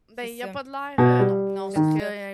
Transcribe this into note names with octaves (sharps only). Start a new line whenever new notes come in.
B2
G3
D#3